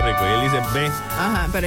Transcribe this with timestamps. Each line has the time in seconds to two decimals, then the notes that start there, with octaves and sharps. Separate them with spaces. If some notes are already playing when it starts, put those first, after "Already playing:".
Already playing: B3 F#4 D5 F#5
0.64 A3 C#4 F#4 A4
1.00 A4 C#5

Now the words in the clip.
Rico? Y él dice, B. Ajá, pero